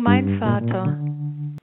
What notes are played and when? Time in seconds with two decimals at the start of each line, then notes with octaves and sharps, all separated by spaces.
0.07 G2
0.46 A#2
0.53 A2
0.61 A#2
0.85 D3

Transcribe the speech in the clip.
mein Vater,